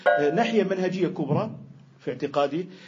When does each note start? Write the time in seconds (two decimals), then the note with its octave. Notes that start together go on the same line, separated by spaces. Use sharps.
0.06 C5 D5 F5